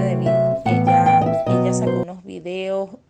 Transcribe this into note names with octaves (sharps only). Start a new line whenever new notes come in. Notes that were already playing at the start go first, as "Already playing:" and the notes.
Already playing: C3 F#3 A3 C4
E5
A2 E3 B3 F#5
G5
G5
D#5
E5
B2 F#3 B3 D#5
C5